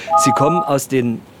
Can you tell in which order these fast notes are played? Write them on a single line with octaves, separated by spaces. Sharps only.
E5 G#5 D#6